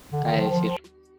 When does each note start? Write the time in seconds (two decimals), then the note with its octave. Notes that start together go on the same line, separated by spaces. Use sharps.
0.11 D3
0.24 D#3
0.37 F3
0.50 F3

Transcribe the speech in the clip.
cabe decirlo.